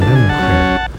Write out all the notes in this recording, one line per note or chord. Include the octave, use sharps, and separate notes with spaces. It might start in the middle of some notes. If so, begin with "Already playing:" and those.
D3 A5
G#5
F#5 A5
F#3 C#4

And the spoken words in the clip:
la mujer